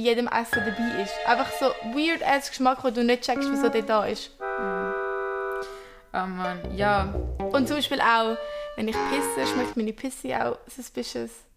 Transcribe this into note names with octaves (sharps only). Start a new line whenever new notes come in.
A4 D#5 F5 G#6
C#4
G4 B4 E5 G5 D#6
D5
B1
C3
D#2
B1
G3
A2
D5
F#2 G#4
A#4
G#2